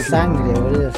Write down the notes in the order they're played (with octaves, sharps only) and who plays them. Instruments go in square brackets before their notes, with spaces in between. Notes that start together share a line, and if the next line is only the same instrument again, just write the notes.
[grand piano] G2 F3 C4 D6